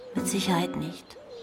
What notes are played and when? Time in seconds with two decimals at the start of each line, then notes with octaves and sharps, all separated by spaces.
0.17 F2 F#3 B3
0.46 F#3 C4 C#4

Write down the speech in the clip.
Mit Sicherheit nicht.